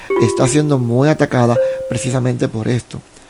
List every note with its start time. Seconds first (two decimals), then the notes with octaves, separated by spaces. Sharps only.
0.10 G4
0.16 F4
1.56 C5